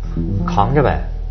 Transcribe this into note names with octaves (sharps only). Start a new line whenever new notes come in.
E2
E2
G2
F3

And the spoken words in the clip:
扛着呗，